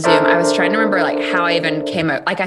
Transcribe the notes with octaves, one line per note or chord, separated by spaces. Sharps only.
D4 A4 A#4 C5 D5 E5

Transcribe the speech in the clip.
Zoom, I was trying to remember like how I even came like I